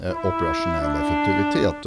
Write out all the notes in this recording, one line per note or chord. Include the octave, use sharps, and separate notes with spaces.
E4
D4